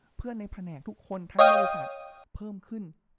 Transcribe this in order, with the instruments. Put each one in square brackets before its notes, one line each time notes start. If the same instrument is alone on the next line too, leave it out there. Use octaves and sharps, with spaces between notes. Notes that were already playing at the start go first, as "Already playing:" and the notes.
[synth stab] C#5 D#5 F5 G5 D#6